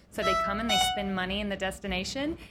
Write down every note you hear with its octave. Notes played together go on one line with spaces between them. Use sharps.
E5
F#5